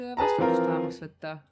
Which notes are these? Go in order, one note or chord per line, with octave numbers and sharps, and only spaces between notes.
G#4 B4 A5 A#5
E3 F3 C4 F4 A#4